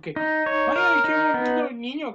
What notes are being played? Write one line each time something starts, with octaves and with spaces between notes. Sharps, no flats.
D#4
C#5
A#4
D#4
B3